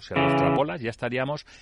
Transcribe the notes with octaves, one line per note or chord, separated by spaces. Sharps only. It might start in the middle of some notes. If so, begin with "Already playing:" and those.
C#3 E3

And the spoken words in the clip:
Si lo extrapolas, ya estaríamos